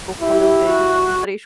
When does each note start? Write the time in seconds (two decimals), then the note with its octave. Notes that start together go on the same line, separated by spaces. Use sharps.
0.20 E4 G4
0.68 F#4